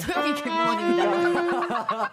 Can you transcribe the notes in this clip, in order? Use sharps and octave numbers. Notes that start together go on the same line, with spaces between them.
D4
E4
F4
F4